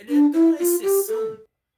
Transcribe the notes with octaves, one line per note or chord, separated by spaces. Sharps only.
D4
E4
F4
G4
A4